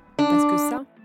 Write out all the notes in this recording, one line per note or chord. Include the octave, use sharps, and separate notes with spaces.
D4